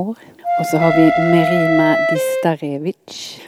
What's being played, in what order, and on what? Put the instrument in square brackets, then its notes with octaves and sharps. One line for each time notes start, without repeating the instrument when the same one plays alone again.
[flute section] F5
[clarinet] E5
C5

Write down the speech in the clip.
år. Och så har vi Merima Distarevic.